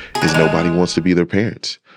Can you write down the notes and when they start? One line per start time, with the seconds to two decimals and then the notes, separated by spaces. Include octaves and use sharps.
0.15 G#4
0.21 F#3
0.28 D4
0.34 G#3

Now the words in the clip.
is nobody wants to be their parents.